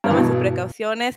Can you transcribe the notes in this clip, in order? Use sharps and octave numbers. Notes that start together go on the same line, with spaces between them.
G2
E3
B2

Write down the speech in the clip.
tomen sus precauciones